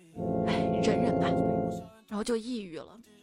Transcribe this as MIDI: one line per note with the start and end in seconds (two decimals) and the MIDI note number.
0.16 1.85 33
0.16 1.85 41
0.16 1.85 49
0.16 1.85 57
0.16 1.85 60
0.16 1.85 77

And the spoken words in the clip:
哎，忍忍吧，然后就抑郁了，